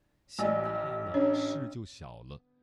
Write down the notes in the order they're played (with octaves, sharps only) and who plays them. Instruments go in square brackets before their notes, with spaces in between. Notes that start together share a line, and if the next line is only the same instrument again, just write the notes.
[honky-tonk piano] A1 [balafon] D5 G#5
[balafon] C#4 D4 C#5